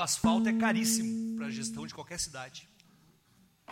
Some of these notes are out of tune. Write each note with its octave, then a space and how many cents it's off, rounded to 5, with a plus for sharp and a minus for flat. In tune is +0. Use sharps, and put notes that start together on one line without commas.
A3 +40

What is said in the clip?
asfalto é caríssimo para a gestão de qualquer cidade.